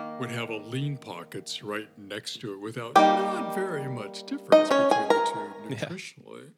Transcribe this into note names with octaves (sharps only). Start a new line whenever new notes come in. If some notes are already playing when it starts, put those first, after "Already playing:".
Already playing: D#3 A#3
G3 A#3 D#4 G4 G5
D#4 D#5
C#4 C#5
G#4 G#5
A#4 A#5